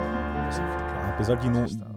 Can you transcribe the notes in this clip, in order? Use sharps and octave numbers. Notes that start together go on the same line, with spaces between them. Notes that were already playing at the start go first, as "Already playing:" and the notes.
Already playing: D2 F3 C5
D2
D3
F3